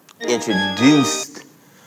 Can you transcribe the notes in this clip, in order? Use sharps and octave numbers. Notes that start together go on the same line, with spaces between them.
A#3 D#4 G#4 A#6
D4 G#4 G#6
A#3 D#4 G4 D#6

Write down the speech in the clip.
introduced